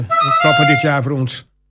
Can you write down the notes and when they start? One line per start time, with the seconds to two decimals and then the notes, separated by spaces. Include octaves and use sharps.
0.10 E5
0.20 D#6
0.30 E5
0.40 F5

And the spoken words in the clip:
een klapper dit jaar voor ons.